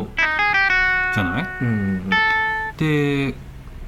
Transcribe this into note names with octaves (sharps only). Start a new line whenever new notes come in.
E4
D#4
G#4
G4
F#4
A4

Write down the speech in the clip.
うんじゃない、うんうんで